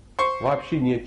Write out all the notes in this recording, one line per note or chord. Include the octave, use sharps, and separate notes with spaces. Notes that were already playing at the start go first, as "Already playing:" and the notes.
C5 C#6